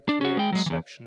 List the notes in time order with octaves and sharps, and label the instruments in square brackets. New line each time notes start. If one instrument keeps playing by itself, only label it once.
[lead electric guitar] D4
C#4 F#4
G#3 G5
F#3 G#3
E2 E3